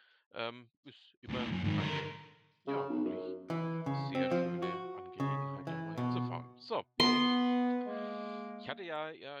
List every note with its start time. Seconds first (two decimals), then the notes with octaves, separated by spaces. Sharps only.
1.29 D2 A#2
1.52 F#2
1.64 G#2 D#3
1.80 D3 A#4
2.67 C#3
2.90 B1
3.05 F#2
3.50 E3
3.86 C#3
4.15 C4
4.31 F3
4.62 F#4
5.20 C#3
5.67 E3
5.98 B2
7.00 B3 C6
7.85 G#3 A#3